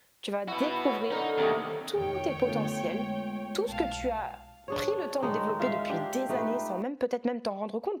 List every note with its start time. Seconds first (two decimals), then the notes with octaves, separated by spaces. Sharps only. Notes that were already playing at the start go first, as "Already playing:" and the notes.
0.48 E4 F#4 B4
0.84 C#5
1.12 D3 D#4 A#4
1.38 D#2 C3 A3 D#5
1.94 F1 D#3 C#5 G5
2.45 D3 A3 B3 F4
2.86 G#3
3.67 B1 F5 A5
4.68 D4 G#4 C#5
5.23 D#3 G#3 D#4
5.59 F4 E5 F5
5.90 D4 G4
6.29 A3 D#4 B4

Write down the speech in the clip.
tu vas découvrir tous tes potentiels, tout ce que tu as pris le temps de développer depuis des années sans même peut-être même t'en rendre compte